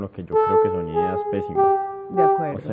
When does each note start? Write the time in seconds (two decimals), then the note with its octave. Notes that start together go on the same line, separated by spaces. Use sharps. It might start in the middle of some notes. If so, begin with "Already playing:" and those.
0.34 A4
0.94 G#4
1.55 G4
2.16 G4